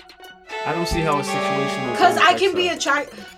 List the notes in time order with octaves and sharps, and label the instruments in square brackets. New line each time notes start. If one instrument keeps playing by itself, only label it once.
[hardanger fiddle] A4 [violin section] E5
[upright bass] G3 [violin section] G4
[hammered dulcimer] A3 D5 [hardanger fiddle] G#4 C#5
[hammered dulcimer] G#3 E4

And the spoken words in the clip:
I don't see how a situational. Cause I can be attracted.